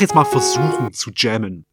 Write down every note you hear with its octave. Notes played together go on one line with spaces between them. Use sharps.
G#4
F#4
F4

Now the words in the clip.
jetzt mal, versuchen zu jammen.